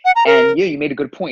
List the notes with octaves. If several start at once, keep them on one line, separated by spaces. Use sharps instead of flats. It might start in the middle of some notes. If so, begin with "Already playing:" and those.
F#5
A#5
A#4